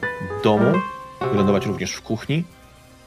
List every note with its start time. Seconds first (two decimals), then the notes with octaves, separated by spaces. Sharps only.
0.03 B4 A6
0.30 G#4
0.57 G3 G#3 A#4
0.74 C5 C#6
1.21 C3 F#4
1.37 C4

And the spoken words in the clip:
domu, wylądować również w kuchni